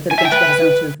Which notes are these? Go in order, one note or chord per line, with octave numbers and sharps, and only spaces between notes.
G#5
E5
G5
B4